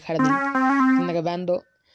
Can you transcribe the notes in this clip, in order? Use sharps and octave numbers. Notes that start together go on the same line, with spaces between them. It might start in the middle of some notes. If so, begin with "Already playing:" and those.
C4
C#4
C4
C#4
C4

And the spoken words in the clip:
jardín, grabando